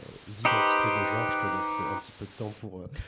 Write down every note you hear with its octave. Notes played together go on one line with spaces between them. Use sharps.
D#4 G4 B4 C5